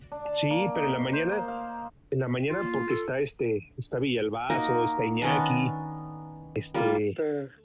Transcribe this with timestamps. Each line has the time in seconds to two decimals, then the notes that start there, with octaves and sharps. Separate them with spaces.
0.12 D4
0.25 A5
0.50 A#3
0.75 D#4
1.13 C5
1.32 A#3
1.48 F5
2.49 F4
2.61 A#3
2.88 A4
4.50 A#3 D#4 F#4
5.22 D#3 B3 C#4 D4
6.74 G3 A#3 F4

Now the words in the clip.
Sí, pero en la mañana, en la mañana porque está este, está Villalbazo, está Iñaki, este, Está